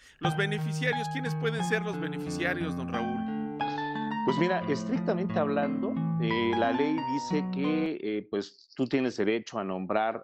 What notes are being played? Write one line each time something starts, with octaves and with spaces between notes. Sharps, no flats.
D#3 G5
D#3
D#3 G#5
D#3
F3 G#5
D3
F2
F2
A3 G5
D3
D3 G#5
A5
A3 A5
A#5
F3 B5
A2
F3
A2
C4
E3
G2 B5
G#5
C4
A5
B2 A#5
F#3
B3 C6